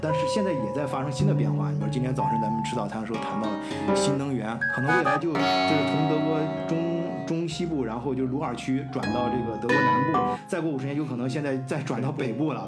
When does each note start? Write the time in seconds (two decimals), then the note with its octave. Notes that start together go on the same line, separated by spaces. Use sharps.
0.08 C5 B5
1.20 D3
2.19 A5
3.14 G3 C#4 A#4
3.43 D#4
3.71 C#3 G#4 A5
3.88 G3 C4
4.61 G6 G#6
4.88 B3 F#5 G#5
5.05 D5 G5 G#5 D#6
5.35 F#2 C#4
9.03 A1 D2 G#5
9.69 G#1 D#3 B4 A6 A#6
10.14 E1 G3 F#5 C6 D6